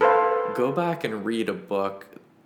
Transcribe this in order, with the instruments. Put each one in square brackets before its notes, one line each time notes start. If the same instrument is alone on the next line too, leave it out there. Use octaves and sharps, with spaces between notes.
[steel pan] A4 B4 C5 F5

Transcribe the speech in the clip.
Go back and read a book